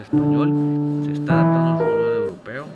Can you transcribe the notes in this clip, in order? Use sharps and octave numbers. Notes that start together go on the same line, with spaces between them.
D3
E3
A#4